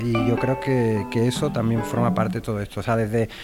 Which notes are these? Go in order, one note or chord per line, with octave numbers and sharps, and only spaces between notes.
C4 D5 F#5
G4 C#5 A5
B3
D#2 G3
D3 G#4 B4
F3 F#3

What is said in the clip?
Y yo creo que, que eso también forma parte de todo esto, o sea, desde